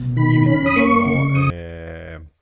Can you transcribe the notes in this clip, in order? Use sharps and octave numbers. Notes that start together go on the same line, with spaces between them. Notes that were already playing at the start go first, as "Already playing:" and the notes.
Already playing: B2
D#3 B5
C#4 B5
D#6
A#3 C#6
C#3 C#6
D#6